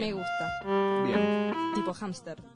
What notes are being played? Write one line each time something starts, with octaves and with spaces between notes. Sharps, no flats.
F5
G3
G#3
E4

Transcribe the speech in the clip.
Me gusta. Bien. tipo hámster.